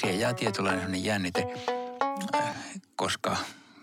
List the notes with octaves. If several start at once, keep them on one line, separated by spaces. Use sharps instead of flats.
F#3
F#3
G3
A3
B3
B3
C#4
D4